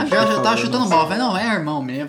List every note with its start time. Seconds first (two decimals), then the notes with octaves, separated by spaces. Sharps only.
0.12 C#5
0.91 D#3 A#3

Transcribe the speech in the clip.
Ah, já, já tava chutando não. bola. Falei, não, é irmão mesmo.